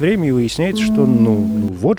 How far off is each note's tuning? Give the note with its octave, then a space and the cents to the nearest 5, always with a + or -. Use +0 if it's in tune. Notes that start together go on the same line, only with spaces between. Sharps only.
A3 -25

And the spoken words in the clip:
время и выясняется, что ну, ну вот